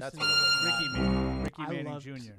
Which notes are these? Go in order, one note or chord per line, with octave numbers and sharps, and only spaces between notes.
F6
C2